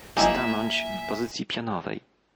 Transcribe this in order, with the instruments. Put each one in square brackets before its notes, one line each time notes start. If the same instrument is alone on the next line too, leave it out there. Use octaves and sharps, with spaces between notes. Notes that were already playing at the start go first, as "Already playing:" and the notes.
[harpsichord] F3 D#4 G4 [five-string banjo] A#3 E4 [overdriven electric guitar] E5 [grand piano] G#5